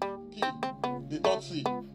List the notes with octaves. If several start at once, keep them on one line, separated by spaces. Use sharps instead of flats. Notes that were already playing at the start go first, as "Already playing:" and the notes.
G3
C4
C4
B3
A3
B3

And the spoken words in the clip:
key, the third C,